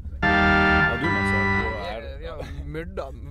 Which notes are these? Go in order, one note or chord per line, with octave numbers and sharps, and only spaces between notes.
D#2 G3 F5 A5
G2 B5